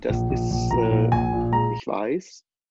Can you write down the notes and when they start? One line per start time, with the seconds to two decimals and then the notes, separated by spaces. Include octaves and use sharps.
0.10 A#1
0.30 A#1
0.50 A#1
0.70 A#1 A#5
0.91 A#2
1.12 A#1 G#5
1.32 A#2
1.52 G#3 A#5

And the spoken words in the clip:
Das ist, äh, ich weiß,